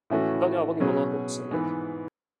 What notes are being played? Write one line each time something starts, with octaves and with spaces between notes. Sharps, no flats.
A2 E3 A3 C#4 F#4
B2 F#3 C#4 G#4
G#2 E3 B3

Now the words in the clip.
Da li ja volim Allahu poslanika?